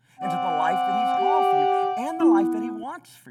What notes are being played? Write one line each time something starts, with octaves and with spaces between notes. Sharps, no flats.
C4 D5 F#5
G4
B3 E4